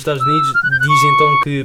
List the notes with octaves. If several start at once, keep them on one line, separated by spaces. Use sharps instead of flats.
E6
F6
F#6
G6
F#6
C#6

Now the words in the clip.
Estados Unidos diz então que